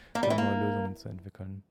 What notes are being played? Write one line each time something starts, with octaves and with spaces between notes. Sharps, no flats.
A#3
G3
E3
A#3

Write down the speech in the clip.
da neue Lösungen zu entwickeln.